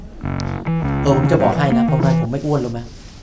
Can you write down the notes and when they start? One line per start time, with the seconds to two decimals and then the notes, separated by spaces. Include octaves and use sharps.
0.23 F#1
0.67 E3
0.82 C#2
1.04 D#2
1.23 C#3
1.39 G2
1.56 E3
1.72 A#3
1.88 D#3
2.03 E3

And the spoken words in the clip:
เออผมจะบอกให้นะเพราะไงผมไม่อ้วนรู้ไหม